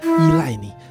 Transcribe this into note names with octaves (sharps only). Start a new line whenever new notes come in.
E4